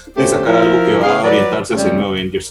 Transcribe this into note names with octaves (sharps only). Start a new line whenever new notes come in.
D3 A3 B3 C#4 G4 C5
F3 E4 A#4
C#3 B3 G#4 F5
F3 F#3 B4 D5
F2 C3 E3 G3 A3 C#4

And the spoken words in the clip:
de sacar algo que va a orientarse hacia New Avengers.